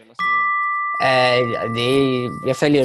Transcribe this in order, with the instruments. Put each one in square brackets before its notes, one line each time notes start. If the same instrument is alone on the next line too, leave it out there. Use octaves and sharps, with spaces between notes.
[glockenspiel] D6 B6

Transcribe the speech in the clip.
hela serien? Eh, det är, jag följer